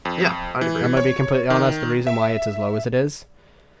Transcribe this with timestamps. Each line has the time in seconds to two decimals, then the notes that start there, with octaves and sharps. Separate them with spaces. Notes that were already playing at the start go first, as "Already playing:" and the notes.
0.05 F2
0.61 E3
0.97 C#5
1.50 D#3
2.07 E5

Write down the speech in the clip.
Yeah, I'd agree. I'm gonna be completely honest. The reason why it's as low as it is,